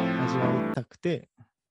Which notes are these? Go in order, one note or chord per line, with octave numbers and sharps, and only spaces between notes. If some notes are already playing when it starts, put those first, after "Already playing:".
Already playing: A2 F3 C4 F4 A4
G2 E3 A3